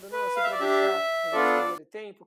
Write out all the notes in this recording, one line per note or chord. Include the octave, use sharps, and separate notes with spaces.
B4
F5
E5
D5
D4 G4 E5
B3 D4 F4 A4 D5